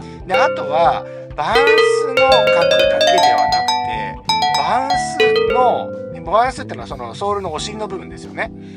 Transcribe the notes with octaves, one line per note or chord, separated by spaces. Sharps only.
C5
A#4
A4
A#4
C5
D#5
C5
C#5
D#5
C#5
D#5
F5
A5
F#5
F#5
F#5
A5
A5
F#5
A5
F#5
A4
A#4
C5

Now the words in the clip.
で、あとはバランスの角だけではなくてバランスのバランスっていうのはそのソールのお尻の部分ですよね。